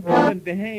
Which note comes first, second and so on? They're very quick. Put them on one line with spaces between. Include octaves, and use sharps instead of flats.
F3 E3 B3 D4